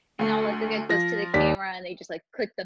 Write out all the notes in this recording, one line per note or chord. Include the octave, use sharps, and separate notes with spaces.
D2 A3
F3 A#6
D#2 D5 B6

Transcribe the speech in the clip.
and i'll let them get close to the camera and they just like click the